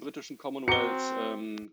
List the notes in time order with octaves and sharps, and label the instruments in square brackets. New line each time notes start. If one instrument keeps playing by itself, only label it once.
[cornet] C4 [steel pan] F#4 A#5 D6 [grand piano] C#7 G7